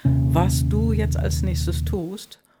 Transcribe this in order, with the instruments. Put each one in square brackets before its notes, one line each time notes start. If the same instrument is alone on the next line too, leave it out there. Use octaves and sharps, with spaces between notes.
[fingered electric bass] D#1 D#2 C3 C#4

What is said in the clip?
was du jetzt als nächstes tust